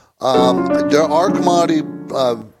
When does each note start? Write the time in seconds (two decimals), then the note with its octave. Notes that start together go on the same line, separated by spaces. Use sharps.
0.34 F#2 C#3 F#3 C#4 A4
0.45 F#4
0.58 F4
0.70 D4
1.28 D3 F3 G#3 C#4